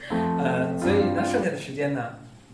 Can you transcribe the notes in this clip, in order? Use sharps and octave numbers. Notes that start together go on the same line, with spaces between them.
F2 F3 A3 C4
G2 G3 C4 F4
F4
F4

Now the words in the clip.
呃，所以那剩下的时间呢，